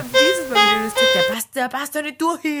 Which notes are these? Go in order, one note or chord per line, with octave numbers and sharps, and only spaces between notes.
C5
G#4
C5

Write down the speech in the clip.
dieses Mal wieder, du hast gesagt, der passt, der passt da nicht durch.